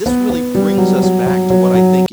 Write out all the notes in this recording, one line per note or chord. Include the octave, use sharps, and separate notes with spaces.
B3
B3
G3
F#3
F#3
F#3
F#3
F#3